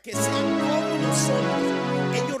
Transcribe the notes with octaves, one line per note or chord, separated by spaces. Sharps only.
A2 G#3 C#4 E4 C#5
C#3 G#3 D#4 E5
C#3 E3 G#3 D#4 C#5
C#3 F#3 C#4 E4 B4
C#3 F#3 B3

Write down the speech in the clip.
que sean como nosotros Ellos